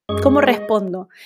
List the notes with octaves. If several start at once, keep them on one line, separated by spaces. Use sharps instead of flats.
F#2 G#3 G#4 C#6
D#5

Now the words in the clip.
¿Cómo respondo?